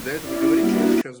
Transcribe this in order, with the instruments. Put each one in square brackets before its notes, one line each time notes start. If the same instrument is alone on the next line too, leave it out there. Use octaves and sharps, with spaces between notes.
[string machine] C#4 E4 D5
G3 A#3 B3 D4 E4 F#4